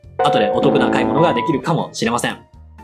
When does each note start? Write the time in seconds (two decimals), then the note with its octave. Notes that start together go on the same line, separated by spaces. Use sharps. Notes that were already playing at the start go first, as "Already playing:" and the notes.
0.19 A#4 C5 F#5
0.61 A1 A2
1.17 B5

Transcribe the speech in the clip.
後でお得な買い物ができるかもしれません。